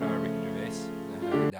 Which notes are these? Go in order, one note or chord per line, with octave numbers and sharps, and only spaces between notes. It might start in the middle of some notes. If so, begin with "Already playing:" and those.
Already playing: C#3 F3 A3 C#4 F4
F4
D3 A3 D4 G4